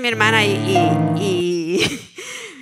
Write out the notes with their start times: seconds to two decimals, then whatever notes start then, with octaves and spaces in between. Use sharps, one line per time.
0.14 A2 D3
0.75 D#3 E3 F5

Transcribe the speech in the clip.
mi hermana y,